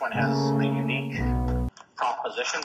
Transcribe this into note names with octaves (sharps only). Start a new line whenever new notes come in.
C#3 A3 A#3
B1 B3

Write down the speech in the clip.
one has a unique proposition